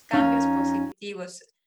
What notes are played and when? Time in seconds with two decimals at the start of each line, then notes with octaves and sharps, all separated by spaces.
0.13 F2 C#4 D#4 F5